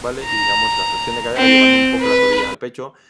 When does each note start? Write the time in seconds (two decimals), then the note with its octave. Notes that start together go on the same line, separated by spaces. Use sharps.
0.24 A#5
1.36 C4
2.00 B4